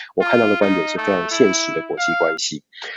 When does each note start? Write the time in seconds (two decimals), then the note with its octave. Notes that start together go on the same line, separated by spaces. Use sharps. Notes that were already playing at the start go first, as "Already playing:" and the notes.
0.21 F4
0.62 D#4
0.98 A3
1.31 E4
1.98 F5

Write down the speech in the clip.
我看到的观点是非常现实的国际关系。